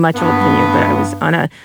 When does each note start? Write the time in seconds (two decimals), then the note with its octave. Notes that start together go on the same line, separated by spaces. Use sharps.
0.15 G2 B3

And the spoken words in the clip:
much older than you, but I was on a